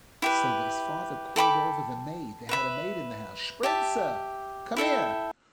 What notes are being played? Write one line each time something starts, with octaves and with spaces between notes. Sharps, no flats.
E4 G4 B4
A4 G5 B5 D6
B4 E5 B5
G4 E5 A5
E4 A4 E5 G5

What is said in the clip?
so his father called over the maid. They had a maid in the house. Sprinzer, come here.